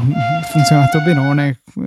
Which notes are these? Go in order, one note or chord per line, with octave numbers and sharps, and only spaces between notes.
F5
F5
F#5